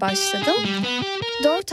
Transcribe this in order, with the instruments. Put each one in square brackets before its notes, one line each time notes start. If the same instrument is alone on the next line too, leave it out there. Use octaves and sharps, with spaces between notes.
[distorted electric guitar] G4
G#4
G3
B3
G4
A#4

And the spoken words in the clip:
başladım. Hmm. Dört